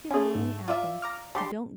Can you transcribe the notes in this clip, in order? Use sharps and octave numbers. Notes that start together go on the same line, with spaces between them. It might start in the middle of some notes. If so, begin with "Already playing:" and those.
D3 A3 C#4 G#4
G#2
F4 D5 E5
A#5 D6 F6
G3 G#3 D4 G4 C6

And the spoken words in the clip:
give wormy apples, you don't